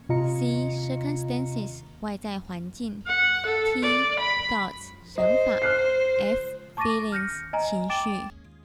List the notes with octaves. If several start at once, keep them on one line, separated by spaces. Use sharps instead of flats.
C3 F4 D#5 A#5 C#7
F#5
A4
D5
B5
C5 D#5
F6 F#6 C7
A5 C#6 D6 A6 A#6 D#7
F6 G6 A#6 C#7
D#5 G#5 A#5
G5 D6 A6 D7 E7